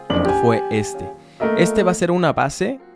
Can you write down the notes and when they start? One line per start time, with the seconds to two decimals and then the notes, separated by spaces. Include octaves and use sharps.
0.10 F#1 F2 D4 D6 F#7
0.25 G4 G#5
1.40 A3 A#3 A#4 D#5 E5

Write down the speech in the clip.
fue este. Este va a ser una base